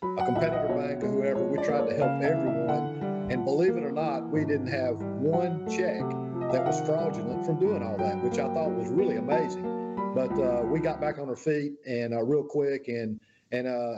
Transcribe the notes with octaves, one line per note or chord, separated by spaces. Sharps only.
F#3 B5
F#5
A#1 E5
D#5
B2 C#5
G#3
F3 C#5
D5
A#3
C#5
C#3 F5
E5
E3
E5
D3 F#5
G3
F3
A#3
E3
G#1
E3
G3
F#3 F#5
A3
C3
F3
D#5
E5
F5
D#3 F#5
G3
F3
G2
F#3 G5
A#3
F#3
B3
F#3 A5
A#3
G3 B5
C#2
F3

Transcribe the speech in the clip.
a competitor bank or whoever. We tried to help everyone. And believe it or not, we didn't have one check that was fraudulent from doing all that, which I thought was really amazing. But uh, we got back on our feet and uh, real quick, and and uh,